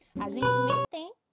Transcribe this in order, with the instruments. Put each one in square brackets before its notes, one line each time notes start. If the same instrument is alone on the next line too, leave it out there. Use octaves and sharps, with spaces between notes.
[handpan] G3 C#4 G4
[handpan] B2 [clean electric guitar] B4
[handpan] G3 [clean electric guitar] C#5